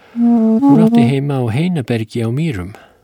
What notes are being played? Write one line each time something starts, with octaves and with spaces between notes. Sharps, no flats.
A#3
A3
C#4
A3
A#3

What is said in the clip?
Hún átti heima á Heinabergi á Mýrum.